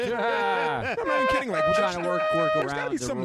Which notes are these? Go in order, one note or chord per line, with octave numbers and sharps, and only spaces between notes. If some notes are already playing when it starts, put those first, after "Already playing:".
A#4
C5
D#5
D#5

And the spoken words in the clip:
Ah, I'm not even kidding. Like, trying to work work There's around gotta be some rule.